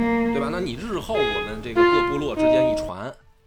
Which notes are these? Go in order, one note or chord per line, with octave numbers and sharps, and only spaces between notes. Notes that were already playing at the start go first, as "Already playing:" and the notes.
Already playing: A#3
G#4
F4
D#4